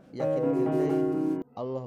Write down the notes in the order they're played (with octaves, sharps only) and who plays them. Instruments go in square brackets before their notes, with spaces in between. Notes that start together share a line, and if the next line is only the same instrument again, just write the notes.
[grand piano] D#3 [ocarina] C#5
[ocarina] B4
[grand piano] C#3
[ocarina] F#4
[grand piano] D#3
[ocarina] F#4
[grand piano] D#3 [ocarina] F#4
[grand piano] F#3 [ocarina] D#4